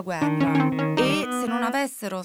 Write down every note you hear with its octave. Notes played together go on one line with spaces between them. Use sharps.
D#3 D4
C#4
D#3
C#4
C4
D#3
C#4
G3 D#4
B3
B3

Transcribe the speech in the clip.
guerra e se non avessero